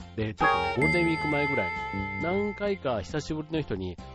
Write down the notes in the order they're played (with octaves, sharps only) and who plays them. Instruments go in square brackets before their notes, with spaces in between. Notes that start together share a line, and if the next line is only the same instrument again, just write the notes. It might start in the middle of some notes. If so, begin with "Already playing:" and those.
[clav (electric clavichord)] G#4 C#5 [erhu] A#4 [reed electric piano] G5
[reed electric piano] D#2 [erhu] A4 [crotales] C7
[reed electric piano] G2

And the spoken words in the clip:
で、ちょっとね、ゴールデンウィーク前ぐらいに、何回か久しぶりの人に、